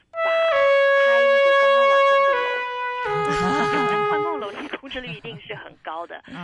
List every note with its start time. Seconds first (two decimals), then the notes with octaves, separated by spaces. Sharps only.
0.16 E5
0.52 C#5
2.33 B4
3.06 G#4